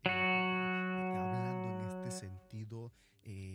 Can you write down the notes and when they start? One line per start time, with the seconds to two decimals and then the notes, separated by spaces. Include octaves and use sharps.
0.06 F#3 F#4